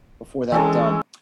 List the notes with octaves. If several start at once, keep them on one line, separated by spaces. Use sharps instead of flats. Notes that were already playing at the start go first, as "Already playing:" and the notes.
E3 G#3 C4 C#4 A4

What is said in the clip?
before that um,